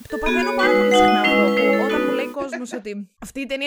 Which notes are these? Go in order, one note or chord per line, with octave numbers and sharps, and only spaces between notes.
A4
B3 F#4 G#4
C#5
G#3 D#4 F#4 B4
B4
G#3 D#4 F#4 F#5
D#5
G#3 C#4 E4 B4
B4
G#3 C#4 E4 C#5
A4
B3 D#4 F#4 B4